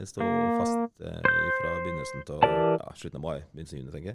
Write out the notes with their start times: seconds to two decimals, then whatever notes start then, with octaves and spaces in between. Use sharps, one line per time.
0.20 A#3
1.25 C5 G6
2.43 E3 G4 A#4 D5 A5